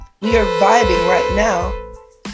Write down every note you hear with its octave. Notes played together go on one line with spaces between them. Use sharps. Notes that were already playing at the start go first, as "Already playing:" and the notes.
A4 B4 C5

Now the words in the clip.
we are vibing right now